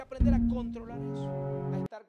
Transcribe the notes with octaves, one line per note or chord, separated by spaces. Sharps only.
A#3
C#3 F#3